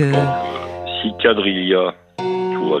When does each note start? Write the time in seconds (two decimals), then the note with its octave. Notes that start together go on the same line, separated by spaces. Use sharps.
0.13 F2
2.18 F#3